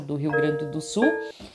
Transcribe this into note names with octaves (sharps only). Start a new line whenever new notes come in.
A#4 D5 F5 A#5
E4 A4 D5 A5